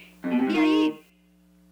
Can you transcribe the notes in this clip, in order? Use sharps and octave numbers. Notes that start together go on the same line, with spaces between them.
F2
B2
C3
G#2
D#3